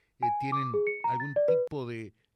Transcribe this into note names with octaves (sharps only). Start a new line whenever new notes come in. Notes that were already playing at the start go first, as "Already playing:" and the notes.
G#5
D6
G#4
C#7
A#5
A6
D5
B4